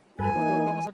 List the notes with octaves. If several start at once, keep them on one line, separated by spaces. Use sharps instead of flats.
G2 A4 B4 G#5
E3 A#3 D#4